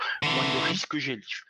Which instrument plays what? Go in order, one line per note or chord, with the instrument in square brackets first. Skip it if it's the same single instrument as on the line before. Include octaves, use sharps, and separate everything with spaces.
[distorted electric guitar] D3 E3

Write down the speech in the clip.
moins de risques gélifs.